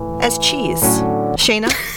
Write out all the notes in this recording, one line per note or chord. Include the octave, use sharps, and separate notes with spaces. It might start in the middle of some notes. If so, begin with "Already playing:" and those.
Already playing: A2 E3
A2 D3 F#3 C#4 F#4